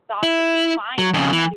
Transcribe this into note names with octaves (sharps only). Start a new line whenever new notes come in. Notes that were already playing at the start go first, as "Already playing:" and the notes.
E4
F#3
F2 C#3
E3